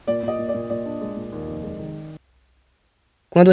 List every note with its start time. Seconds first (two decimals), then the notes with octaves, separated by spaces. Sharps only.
0.07 A#2 D5
0.23 A#2 D#5
0.39 A#2
0.49 D5
0.55 A#2
0.70 A#2 D5
0.86 D4
1.01 G#3
1.16 A#2
1.32 D#2
1.48 F1
1.63 G#3
1.79 D#3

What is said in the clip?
Quando